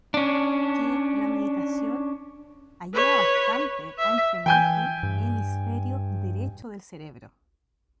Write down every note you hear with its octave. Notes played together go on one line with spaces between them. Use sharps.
C#4 D4
B4 C#5
E5
E3 G5 G#5 G6
G2